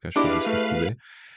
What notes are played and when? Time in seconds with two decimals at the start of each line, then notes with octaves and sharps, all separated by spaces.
0.16 G#3 D4 E4 G4 B4 F5 D6
0.46 A3